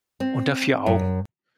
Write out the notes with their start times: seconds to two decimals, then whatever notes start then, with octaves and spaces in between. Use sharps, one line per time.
0.20 C4
0.86 F#2